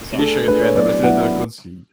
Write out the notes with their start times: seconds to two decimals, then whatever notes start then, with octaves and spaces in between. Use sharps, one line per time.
0.18 A3 D4 G#4 A4
0.47 A3 D4 G#4 B4
0.61 C#5
0.75 F#3 B3 E4 D5
1.03 F#3 B3 E4 F#5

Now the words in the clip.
Finisce che diventa presidente del consiglio.